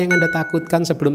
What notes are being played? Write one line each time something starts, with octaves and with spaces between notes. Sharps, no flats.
F#6 C#7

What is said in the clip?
yang Anda takutkan sebelum